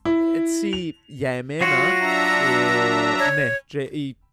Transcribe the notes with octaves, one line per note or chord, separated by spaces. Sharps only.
E4
F7
F#3 F4 F#4 A#6
D4 E5 A#5
C#5